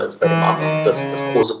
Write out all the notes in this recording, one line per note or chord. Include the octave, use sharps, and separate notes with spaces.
E3
D#3
C#3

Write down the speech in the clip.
als bei dem anderen? Das ist das große